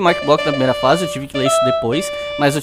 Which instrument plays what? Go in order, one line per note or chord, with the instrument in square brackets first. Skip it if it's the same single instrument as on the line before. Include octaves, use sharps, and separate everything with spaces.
[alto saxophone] D5
D5
D5
D5
D5
E5
D5